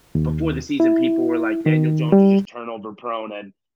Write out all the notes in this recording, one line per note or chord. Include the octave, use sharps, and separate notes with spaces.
D#2
E4
D#3
G3